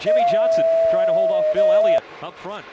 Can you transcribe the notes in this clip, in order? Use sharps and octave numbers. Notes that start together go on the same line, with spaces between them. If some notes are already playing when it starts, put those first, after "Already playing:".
D#5
F5
E5
D#5
D#5
E5